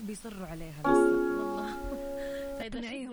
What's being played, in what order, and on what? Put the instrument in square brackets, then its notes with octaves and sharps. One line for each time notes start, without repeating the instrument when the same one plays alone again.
[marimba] B3 F4 G#4 [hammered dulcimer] C#4